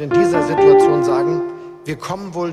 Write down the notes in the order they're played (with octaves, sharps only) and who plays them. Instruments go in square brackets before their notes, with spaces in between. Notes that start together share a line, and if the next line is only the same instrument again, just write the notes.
[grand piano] F4
D4
G4
F4